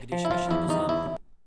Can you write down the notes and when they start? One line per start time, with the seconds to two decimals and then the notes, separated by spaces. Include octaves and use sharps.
0.12 F3
0.25 E4
0.31 F3 F4
0.51 E2 E4
0.69 E2 D#4
0.89 E2 E4